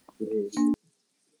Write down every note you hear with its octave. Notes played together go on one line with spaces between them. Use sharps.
A#3 D4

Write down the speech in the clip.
eh,